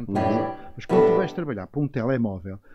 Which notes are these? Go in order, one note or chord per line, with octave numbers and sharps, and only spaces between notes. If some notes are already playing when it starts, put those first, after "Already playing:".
A2 E3 G3 D4 G4
A2 G3 B3 D4 A4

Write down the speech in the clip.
Uhum. Mas quando tu vais trabalhar para um telemóvel,